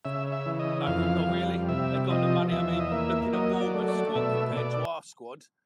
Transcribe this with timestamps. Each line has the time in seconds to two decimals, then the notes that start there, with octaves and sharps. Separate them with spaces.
0.05 C#3 E5
0.32 E5
0.46 E3
0.59 D#5
0.87 F2 F5
1.28 G3
1.69 C3 E5
2.10 F3 D#5
2.51 E2 E5
2.80 D#5
2.92 A#3 E5
3.33 F#3 D#5
3.60 D5
3.75 A3
3.88 D5
4.15 B2 E5
4.56 B2 D5